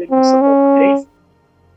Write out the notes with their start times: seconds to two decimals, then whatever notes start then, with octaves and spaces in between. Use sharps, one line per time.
0.11 C4
0.42 C#4